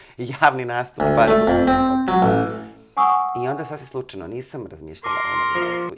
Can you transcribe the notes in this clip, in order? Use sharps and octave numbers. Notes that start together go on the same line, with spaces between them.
D2
A3
F2
C4
F#3
A1
F#5 G#5 C#6 D#6 E6
A#4 A5 C6 D6
F3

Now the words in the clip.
javni nastup, paradoksalno potpuno. I onda sasvim slučajno nisam razmišljala o novinarstvu.